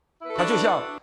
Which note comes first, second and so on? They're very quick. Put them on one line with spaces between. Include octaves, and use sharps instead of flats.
E4 B4 A4 F#4 D4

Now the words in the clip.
它就像